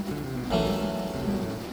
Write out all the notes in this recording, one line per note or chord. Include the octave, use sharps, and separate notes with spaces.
D3
C3
B2
A1 F#2 A2 E3 A3
C3
B2
A2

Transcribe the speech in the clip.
interno, pasión,